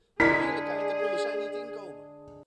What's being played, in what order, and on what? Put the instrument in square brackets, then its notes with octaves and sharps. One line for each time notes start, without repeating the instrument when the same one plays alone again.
[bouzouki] D3 G#3 [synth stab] E4 A#4 [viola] G#4 [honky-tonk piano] B6